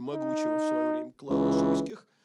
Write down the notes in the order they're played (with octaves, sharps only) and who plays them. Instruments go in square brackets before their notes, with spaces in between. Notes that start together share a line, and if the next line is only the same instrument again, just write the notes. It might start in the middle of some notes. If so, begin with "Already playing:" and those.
[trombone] D#4
[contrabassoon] C#2 [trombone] E3